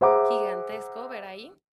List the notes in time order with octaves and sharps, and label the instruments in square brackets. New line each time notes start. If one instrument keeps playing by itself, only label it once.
[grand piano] G#4 C5 E5 F#5 A#5 D6